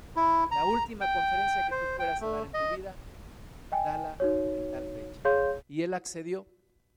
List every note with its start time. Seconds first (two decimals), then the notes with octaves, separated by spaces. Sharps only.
0.16 E4
0.51 A#5
1.01 G5
1.71 C5
2.00 G5
2.21 A3
2.54 D#5
3.72 D#5 G5 G#5
4.20 D#4 F#4 C#5
5.25 G#4 C#5 F5 C6 G6